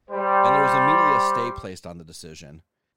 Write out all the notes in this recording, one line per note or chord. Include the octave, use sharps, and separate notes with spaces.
G3 C5